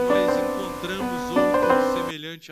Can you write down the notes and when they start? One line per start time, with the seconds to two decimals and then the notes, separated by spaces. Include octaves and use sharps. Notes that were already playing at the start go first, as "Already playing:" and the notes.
Already playing: B3 B4
0.10 D4 D5
0.28 C4 C5
1.00 B3 B4
1.36 D4 D5
1.54 C5
1.63 B4
1.69 C4 C5